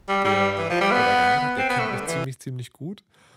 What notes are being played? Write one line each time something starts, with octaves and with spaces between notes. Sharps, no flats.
G3
G3
E3
F3
G3
B3
C4
B3
A3
G3
D3
E3